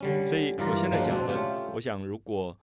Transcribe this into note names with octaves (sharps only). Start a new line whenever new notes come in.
D3 G3 C#4
G2 E3 F4 A#4 D5 A#5
A#2 F3 F#3 G#3 A#3 D4
B2 C4 D4
A3 C#4 F4 G4